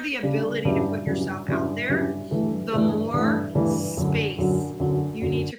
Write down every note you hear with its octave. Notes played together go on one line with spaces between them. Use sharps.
C#3 G3 D4
G2 F#3 C#4 E4 G4
G2 F#3 C#4 E4 G4
G2 F#3 C#4 E4 G4
G2 F#3 C#4 E4 G4
G2 E3 A3
G2 E3 A3
G2 E3 A3
G2 E3 A3
F#2 D3 F#3
F#2 D3 F#3
F#2 D3 F#3
F#2 D3 F#3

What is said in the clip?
the ability to put yourself out there, the more space you need to